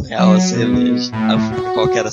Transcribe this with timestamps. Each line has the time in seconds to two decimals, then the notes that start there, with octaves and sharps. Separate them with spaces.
0.18 F#3
0.53 B2
1.12 A2
1.52 F#4